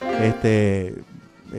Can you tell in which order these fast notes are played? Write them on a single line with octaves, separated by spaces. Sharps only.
C4 F4 G4 A#3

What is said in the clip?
este